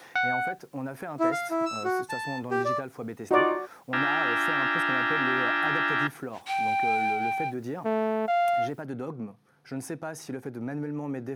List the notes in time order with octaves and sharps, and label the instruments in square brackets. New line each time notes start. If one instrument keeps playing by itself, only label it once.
[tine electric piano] F#5
[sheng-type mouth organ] E4
F5
E4
E6
F#4
A5
G4
D5
[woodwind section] D#4 F4 [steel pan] F#4 D5
[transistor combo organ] D4 F4 E5 G5 G#5 A#5
[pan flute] G5
[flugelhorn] A3
F5